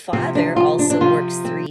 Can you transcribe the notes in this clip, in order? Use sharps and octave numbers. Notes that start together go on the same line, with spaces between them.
C3 F3 C4
D4
F4
D4
D4
C3 F3 F4
C4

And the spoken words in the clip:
father also works three